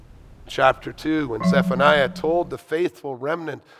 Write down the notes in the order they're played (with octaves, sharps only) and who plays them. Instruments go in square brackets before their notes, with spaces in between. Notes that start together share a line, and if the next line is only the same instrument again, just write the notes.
[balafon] F3 F#3 E5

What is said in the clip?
In chapter 2, when Zephaniah told the faithful remnant